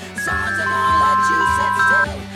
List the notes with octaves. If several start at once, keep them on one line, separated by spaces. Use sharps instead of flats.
G#6
E6 A6
G6
C6
C6
E6
G6
B5
B5
E6 G6